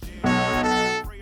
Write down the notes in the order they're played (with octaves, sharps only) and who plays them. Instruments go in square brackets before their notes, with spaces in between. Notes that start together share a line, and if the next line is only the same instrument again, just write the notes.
[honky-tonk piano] B1 [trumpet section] G#3 A4 C#5
[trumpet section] A4